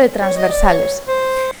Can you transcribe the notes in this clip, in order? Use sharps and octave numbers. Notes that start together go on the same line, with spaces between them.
C#5
D#5
D5
C#5
C5